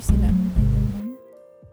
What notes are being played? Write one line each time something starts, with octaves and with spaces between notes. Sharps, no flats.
B1 G#3
E3 F#3
G#1 C3